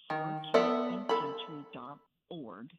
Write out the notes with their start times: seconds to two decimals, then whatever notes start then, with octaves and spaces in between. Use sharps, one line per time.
0.10 D#3
0.54 B3 A4 D5 E5
1.09 A4 B5